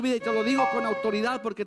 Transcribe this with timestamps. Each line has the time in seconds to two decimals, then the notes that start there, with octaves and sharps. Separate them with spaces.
0.22 C#5
0.58 G5 A#5 D6